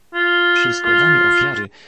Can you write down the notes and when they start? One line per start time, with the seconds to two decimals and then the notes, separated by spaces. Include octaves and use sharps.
0.14 F4
0.84 F4